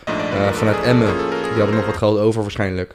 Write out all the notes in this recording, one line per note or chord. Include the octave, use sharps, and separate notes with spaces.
A#1 G#2 F3 A3 D4 D#5
D5
B4
A#4
A4
G#4
A4
A2 F3 A#3 C#4 F4 G#4
A4
A#4
G#4
A#4
C5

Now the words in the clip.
eh, vanuit Emmen. Die hadden nog wat geld over waarschijnlijk.